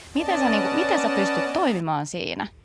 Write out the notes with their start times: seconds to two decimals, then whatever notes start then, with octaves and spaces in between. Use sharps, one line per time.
0.15 B3 C#4 D5 D#5 A5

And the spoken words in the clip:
Miten sä, niin kuin, miten sä pystyt toimimaan siinä?